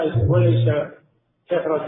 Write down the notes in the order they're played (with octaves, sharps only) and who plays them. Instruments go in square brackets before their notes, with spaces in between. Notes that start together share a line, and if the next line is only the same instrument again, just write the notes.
[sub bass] A#2
G2
C#3
A#2